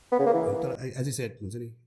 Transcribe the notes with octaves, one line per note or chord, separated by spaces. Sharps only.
B3
C#3
A#3
E3